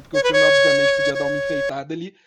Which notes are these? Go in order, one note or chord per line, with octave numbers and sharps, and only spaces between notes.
C#5
B4
C#5
C#5